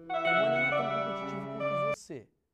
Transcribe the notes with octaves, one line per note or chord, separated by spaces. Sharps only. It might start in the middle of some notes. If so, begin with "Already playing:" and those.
Already playing: E3
F#5
E5
F#5
C#3 E5
F#5
D5
G3 E5
C#3
C#3 D5